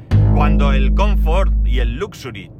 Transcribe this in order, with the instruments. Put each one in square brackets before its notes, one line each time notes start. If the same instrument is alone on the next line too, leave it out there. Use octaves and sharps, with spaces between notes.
[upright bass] G#1 D3